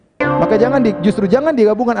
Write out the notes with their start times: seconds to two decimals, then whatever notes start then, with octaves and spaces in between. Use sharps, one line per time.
0.20 C#2 C4 D4 C5